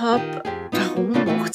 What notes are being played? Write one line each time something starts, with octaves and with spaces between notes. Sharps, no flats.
D#3 F4 G4
F2 G4 G#4
B3 D#4 F4 F#4
A#3
C#3 F3 C4 D4 F4 A4
E3 A3 F4 F#4